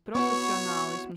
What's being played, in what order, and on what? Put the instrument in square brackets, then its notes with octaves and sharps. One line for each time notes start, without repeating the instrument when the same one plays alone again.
[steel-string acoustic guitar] C3 E4 F#4 [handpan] B3 [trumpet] C#5 [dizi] C#6